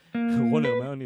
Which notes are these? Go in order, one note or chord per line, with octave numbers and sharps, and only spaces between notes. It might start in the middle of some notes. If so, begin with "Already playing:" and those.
A#3
B4